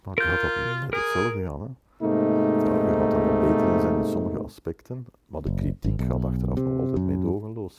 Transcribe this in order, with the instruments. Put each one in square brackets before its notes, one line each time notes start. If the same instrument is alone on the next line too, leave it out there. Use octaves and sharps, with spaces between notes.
[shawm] F4 [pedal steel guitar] A#4 G6
[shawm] G#4 [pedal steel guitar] A#4
[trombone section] G#2 C3 A3 A#3 D#4
[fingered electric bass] F#1
G#1
B1
C3
F#2